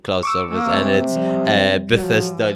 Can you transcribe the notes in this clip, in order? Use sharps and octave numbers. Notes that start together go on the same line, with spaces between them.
C#6 D6 E6
C3
G3
F#3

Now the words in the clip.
cloud service oh, and it's uh, bethesda